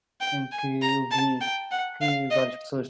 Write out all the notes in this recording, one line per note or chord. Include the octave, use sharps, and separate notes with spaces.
G5
G#5
A#5
A5
G5
F#5
F5
D#5